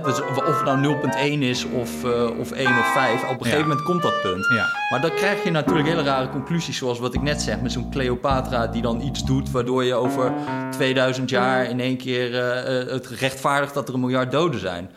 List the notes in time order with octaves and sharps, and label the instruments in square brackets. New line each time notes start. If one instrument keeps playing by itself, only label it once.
[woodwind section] D3 F#3 C5 D#6
A#3 C4 E4 F#4 B4
C#2 F3 A3 E6
F4 G5
F2 D5 A5
C#5 E5 G5 G#5 A#5
[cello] D#2
[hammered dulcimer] C4 [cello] E4 [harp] G#5 D6 G6
[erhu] D6
D5
F6
G#5
G#4
[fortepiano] C#2 C#3 F#4 A#4 B5 E6
[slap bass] A#1
A1
C#2
B2
[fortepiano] C#3
D3
C3
G3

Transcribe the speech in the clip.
Dus of het nou 0,1 is of, eh, of 1 of 5, op een gegeven moment komt dat punt. Ja. Maar dan krijg je natuurlijk hele rare conclusies, zoals wat ik net zeg, met zo'n Cleopatra die dan iets doet waardoor je over 2000 jaar in één keer eh, het rechtvaardigt dat er een miljard doden zijn.